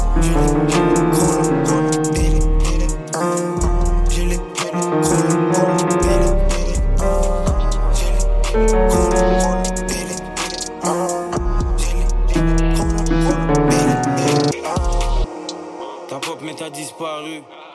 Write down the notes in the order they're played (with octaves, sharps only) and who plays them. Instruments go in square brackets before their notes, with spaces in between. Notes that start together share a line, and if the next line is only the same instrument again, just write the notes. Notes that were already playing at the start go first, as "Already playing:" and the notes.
[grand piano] E3
D3
D#3
F3
E3
D#3
D#3
C#3
D#3
F3
F3
D#3
E3
F3
F#3
F3
F3
G3
G3
A3
F#3
F3
F#3
F#3
F3
E3
E3
E3
D3
B2
B2
C#3
D3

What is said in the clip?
J'ai les, j'ai les, belle, belle. Pop mais t'as disparu.